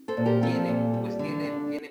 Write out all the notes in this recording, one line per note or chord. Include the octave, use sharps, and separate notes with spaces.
A4 C5
A#2
G4 A#4
C4 F4 A4
A#2
G3
D3
D4